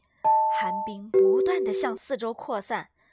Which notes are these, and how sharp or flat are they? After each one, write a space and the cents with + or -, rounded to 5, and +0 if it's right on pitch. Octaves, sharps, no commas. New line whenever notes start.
D#5 +0 A5 +0
G4 -35 B4 +0